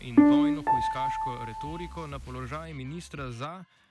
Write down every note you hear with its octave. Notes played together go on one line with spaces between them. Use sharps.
D4
A5